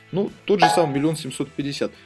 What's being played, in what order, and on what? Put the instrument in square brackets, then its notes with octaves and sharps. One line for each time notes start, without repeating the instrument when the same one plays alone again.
[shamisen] F#5 G#5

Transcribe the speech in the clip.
Ну, тот же самый миллион семьсот пятьдесят.